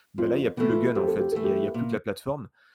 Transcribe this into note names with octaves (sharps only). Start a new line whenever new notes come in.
F2 F4
E3 A3
F4
F2 G4
A4
G4
E3 A3 A4
G4
A#2